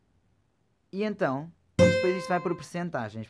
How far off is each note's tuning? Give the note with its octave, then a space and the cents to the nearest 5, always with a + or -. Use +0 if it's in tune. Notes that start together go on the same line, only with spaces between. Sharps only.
C5 -15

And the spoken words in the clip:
E então, isto depois isto vai por percentagens.